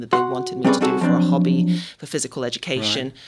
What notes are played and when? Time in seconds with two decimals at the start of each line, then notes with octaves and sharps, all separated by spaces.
0.13 F#4 F#5 C6
0.64 G3 C4 C#4 G#4 B4 D5
0.81 G3 C4 D#4 F#4 G#4 A4
1.01 F3 F#3 C4 D4